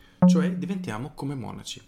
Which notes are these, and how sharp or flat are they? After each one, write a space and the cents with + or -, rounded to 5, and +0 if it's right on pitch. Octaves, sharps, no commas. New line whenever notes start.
F#3 -45